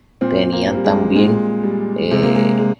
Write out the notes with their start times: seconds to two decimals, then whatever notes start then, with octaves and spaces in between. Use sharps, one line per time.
0.21 A#2 C4
0.52 A#3
0.68 G3
0.84 G#3
1.16 A#2 G#3
1.63 G3
2.11 C3 G#3
2.23 A#3
2.35 G#3
2.59 G#3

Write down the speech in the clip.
tenían también el,